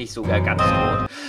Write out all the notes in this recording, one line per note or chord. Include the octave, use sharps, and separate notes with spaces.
F#2 B2 E3
G#1 E2 G#2 F3 C4 D#5